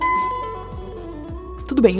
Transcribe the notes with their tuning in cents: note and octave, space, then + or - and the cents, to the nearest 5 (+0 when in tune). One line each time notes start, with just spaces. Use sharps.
B5 +45